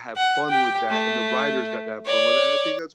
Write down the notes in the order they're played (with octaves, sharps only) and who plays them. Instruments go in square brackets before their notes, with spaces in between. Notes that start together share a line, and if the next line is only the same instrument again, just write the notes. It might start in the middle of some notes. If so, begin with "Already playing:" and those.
[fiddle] F#5
G4 G5
A3
C#5 D5